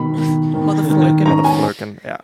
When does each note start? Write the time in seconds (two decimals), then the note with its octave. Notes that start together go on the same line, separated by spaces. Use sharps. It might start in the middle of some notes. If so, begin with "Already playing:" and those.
Already playing: B2 D#3 B5
0.18 D#3
0.54 D#3
0.90 D#3
1.26 C#4 A#5
1.44 G#5